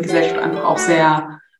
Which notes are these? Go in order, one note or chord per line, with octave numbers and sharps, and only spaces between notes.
G4 C#5 F#5
E4
A4 D5
A3 F#4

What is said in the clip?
Gesellschaft einfach auch sehr